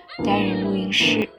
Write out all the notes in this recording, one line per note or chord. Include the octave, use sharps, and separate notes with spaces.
A1 A2 E3 A#3 D4
A2 E3 A#3 D4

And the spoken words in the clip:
担任录音师